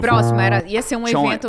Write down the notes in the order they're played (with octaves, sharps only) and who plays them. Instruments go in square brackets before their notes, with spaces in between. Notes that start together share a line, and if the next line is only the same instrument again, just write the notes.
[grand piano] A#2